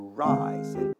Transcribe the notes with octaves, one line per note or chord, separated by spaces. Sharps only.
D#3 G#3 C4 F5
G4